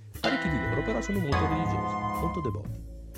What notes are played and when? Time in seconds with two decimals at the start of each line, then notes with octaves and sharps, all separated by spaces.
0.24 E3 C4 B4 F5
1.32 F2 G#2 F3 B3 C#5 C6 D#6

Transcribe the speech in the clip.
Parecchi di loro però sono molto religiosi, molto devoti.